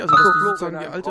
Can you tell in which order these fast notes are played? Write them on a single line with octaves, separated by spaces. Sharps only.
E6 D#6 F#6